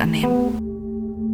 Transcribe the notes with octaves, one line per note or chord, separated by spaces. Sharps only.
B3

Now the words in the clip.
annehmen.